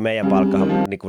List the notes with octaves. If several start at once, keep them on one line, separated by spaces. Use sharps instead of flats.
C#3 G3 C4 G4
D#3
F3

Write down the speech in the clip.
meidän palkkahan niinku